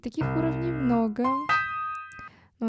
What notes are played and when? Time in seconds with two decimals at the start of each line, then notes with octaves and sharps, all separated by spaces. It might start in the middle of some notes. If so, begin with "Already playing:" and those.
0.21 C2
1.24 C6
1.49 D#6 G6 B6 E7